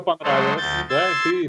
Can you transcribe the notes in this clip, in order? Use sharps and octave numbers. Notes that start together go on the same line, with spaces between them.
F#3 G#3 A3 A4 C5
D2 G6 A6
C6 E6 G#6 A6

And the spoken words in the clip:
понравилось, да? И ты,